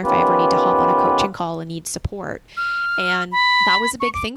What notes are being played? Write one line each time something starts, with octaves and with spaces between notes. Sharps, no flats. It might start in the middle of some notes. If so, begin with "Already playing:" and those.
D#3 B3 C#4 F4 G4 B4
F6
B5
C#6
D6